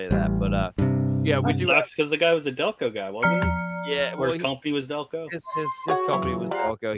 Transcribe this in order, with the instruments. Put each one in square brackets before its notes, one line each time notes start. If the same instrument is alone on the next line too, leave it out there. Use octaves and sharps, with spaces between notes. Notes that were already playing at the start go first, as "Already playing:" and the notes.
[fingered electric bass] A1 G3
G2 C3
[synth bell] F3 D5 A#5 F6 C#7
[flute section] C6
[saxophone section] F#4 [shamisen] G#4 C#5 F#5 [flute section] C#6
[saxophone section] C#3 E3 F#3 [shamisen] E4 C#5
[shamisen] G3 [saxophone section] F4 F5 F#5 [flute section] G#4 C5 A#5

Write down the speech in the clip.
you that. But uh, yeah, we That do. Sucks because the guy was a Delco guy, wasn't he? yeah, Or well, his company was Delco. his his his company was Delco.